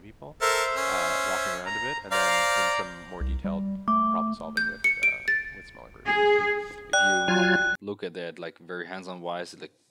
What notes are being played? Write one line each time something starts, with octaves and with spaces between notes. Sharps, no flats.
A4 A#4 C5 E5
C#4
A#5
C5 D5 F5 A#5
C2
G3
A3 D6
G6
C#7
D7
A6
G#4
D5 G5 F#6
F#3 F4 G#5